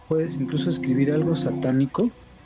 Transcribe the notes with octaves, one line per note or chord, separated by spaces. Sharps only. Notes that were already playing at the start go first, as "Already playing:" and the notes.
D3 F3 C4 F4
D3 F3 C4 F4
D3 F3 C4 F4
D3 F3 C4 F4